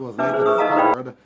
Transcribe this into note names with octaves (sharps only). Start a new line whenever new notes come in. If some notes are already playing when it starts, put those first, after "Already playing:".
D4 B4 E5 A5 D6
G#4 C5
B4 C#6 D#6
D#4 A#4 D#5 F5 A5 A#5
E4 B4 C5 D5 G5 B5